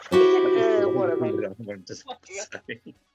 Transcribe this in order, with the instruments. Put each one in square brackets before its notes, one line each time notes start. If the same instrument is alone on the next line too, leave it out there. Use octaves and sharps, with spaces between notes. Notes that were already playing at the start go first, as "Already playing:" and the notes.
[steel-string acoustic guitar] E4 F#4 G4 C5